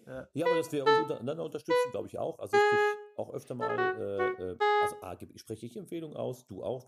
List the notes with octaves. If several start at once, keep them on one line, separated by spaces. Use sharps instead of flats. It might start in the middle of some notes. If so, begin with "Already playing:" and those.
B4
A4
B4
G#4
A4
G#4
F#4
F#4
G#4